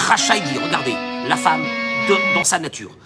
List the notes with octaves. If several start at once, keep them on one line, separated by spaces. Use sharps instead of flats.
C#4 F5
C4
D4
D4 E5
B3
C#5
A#3
A3
G#3
G3